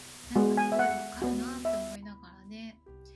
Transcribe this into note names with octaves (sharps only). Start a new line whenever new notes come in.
G#3 B3 F#4
G#5
E5
F#5
B3 F#4
E5